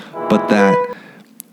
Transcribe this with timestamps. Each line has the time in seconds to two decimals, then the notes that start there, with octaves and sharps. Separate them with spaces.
0.14 A#2 D#3 E3 G#3 E4
0.57 B4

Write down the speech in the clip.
but that